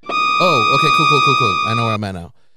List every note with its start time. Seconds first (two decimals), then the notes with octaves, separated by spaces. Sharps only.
0.10 D6 D#6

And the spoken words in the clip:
Oh, okay, cool, cool, cool, cool. I know where I'm at now.